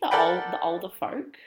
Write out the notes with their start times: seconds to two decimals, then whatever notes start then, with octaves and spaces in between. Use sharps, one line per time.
0.11 A4 A#4 D5 F#5 G5 B5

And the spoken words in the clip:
the old the older folk